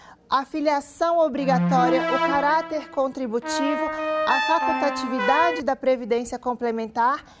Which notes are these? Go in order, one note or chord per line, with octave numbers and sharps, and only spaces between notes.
F3
E4
D#4
D#5
A5
C4
B4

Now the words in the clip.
a filiação obrigatória, o caráter contributivo, a facultatividade da previdência complementar